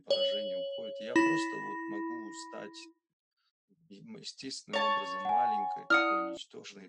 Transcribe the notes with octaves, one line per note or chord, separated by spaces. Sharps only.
C#5 F#7
E4 B5 A#6
C#5 A5
F#5 G#5
E4 D5 F#5 D#6 F6